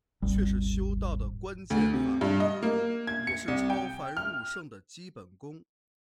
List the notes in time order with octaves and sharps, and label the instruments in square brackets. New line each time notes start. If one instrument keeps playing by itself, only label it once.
[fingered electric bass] D#1 G#1 G3
[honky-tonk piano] D2
C3
G2
D#5
A#3
G#6
C#7
C2
G5
F6